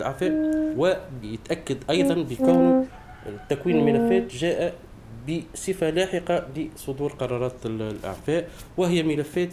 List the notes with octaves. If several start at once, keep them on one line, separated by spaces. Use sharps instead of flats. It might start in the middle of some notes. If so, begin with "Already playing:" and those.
D#4
C#4
C4
A#3